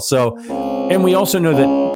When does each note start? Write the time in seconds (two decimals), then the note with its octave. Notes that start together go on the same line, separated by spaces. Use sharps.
0.15 A#3
0.48 C#2 C4
1.52 C#2 C#4